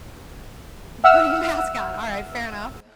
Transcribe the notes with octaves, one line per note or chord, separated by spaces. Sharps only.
E5 F#5 E6 F6